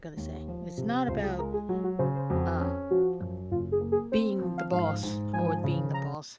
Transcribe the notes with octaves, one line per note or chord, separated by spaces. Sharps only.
D#2
F3
C3
C#2 C5
G#4
G#3 A#4
G#4
F#3 F#4
F#4
C#3 C5
C5
F2 F#4
C#4
F3 F#4
F#2
F#1 F4
G#4
A#3
G#4
C4 C5
F3
F5
G#2 F5
G#2
F3 G#5
C#3
A#5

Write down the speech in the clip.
gonna say? It's not about uh being the boss or being the boss